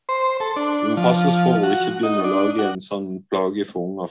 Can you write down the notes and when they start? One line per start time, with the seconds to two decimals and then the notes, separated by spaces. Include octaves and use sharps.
0.09 C5
0.40 A4
0.56 D4
0.97 F3
1.63 F#4
2.03 D#4
2.24 D4
2.59 F#4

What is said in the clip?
vi må passe oss for å ikke begynne å lage en sånn plage for unger